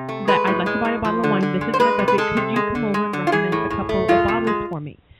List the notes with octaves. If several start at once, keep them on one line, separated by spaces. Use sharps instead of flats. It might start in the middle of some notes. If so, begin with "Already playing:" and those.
Already playing: C3
A3
G#3 B4
A2
G#3
A2
F3
D3
D3
G#3
C5
G#3 B4
C3
B4
G#3 A4
C3
G#3
D3
G#3
D3
F4
E3 G#4
A2
A2
A3
G#3 F4
C3
G#3